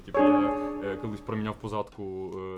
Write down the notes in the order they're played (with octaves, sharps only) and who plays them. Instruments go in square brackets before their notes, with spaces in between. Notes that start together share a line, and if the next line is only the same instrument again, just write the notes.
[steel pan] D4 G#4 C#5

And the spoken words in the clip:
Типу, я е, колись проміняв позадку